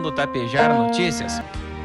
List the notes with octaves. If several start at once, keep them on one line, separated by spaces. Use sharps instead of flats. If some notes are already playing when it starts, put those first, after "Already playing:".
Already playing: C4
A#3